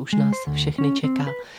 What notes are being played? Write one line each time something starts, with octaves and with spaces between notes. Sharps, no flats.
G#3
C5
D2
C#4
C4
B4